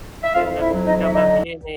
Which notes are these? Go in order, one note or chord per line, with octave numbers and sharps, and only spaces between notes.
E5
F2 F4 F5
E4 E5
F#3
D#4 D#5
E5
D3 D#4 D#5